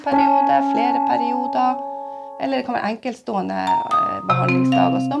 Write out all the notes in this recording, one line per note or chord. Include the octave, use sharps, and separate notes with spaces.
C#4 A4
A#5
D#6
C3
C4
F5